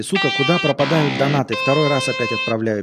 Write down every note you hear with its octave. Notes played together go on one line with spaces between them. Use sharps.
G4
C2
C5